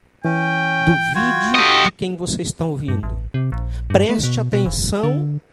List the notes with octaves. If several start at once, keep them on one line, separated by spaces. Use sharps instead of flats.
E3 C#4 G5
F4 F#4 G5 G#6
G4 A4 D#5
G2
A1
C3
A#1
G2
A3
B2
B2
F1
D3